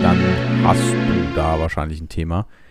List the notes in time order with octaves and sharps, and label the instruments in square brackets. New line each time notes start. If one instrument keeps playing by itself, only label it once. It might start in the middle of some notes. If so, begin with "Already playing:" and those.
Already playing: [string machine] B2 F#3 A3 C#4 F#4 A4
B2 A3 C#4 F4